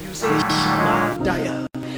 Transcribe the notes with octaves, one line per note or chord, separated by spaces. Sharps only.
A#2 F#3 G3 A3
F#3 G#3